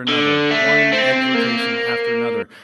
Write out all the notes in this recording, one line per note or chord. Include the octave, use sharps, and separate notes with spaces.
D3
A3
C4
A#3